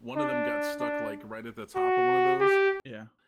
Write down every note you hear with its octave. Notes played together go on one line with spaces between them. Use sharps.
D4
D4
F#4
G4